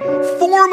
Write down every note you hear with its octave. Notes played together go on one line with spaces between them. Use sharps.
D4 F#4 C#5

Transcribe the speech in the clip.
form